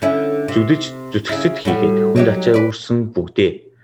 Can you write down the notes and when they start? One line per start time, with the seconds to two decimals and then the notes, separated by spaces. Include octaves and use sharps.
0.02 D3 C#4 E4
0.48 C3
1.29 C#3 E4
1.65 A2 G3 F#4
2.16 F#3 D#4 G4
2.54 B4 D5